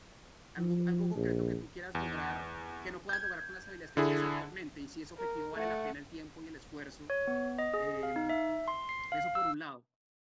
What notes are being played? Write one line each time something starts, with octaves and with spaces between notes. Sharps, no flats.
F3
A#1
E2
G6 G#6
D3 E4 G#4
A#4
A3 F#5
C#5
B3
D#5
G#4
F5
D#4
E5
C6
C7
F5
E6